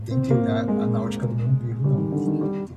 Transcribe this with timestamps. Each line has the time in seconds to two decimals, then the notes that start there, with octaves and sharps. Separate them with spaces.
0.11 C4
0.31 A#3
0.68 G#3
1.84 G3
1.98 D#3
2.12 D3
2.27 D#3
2.41 G3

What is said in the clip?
tem que olhar a náutica do meu umbigo, não. Sim. Tem